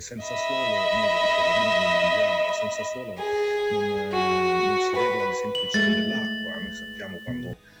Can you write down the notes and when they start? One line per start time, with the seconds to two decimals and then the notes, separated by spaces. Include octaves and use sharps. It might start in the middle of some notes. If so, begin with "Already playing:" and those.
0.22 D#5 E5 B5
3.18 G#4
4.12 F#4
4.95 B4
5.55 F#7
5.74 G#3 A3 A6
7.28 B2